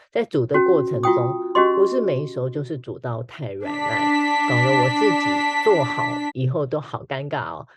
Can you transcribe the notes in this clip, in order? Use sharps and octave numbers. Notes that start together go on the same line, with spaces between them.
C#4 F#4
F4 F#4 G5 D#6
C#4 F#4 G4 D#5 C6
D4 B6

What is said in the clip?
在煮的过程中，不是没熟就是煮到太软烂。搞得我自己做好以后都好尴尬哦。